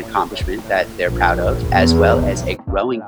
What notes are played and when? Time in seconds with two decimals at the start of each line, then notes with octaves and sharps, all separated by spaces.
1.06 A#1
1.69 E2
2.14 B1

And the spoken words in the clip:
accomplishment that they're proud of, as well as a growing